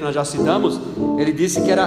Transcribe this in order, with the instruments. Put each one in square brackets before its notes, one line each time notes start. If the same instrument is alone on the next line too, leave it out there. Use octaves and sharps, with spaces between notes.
[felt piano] G#3 C4 F4 G#4
A3 D4 G#4
A3 D4 F4 B4 E5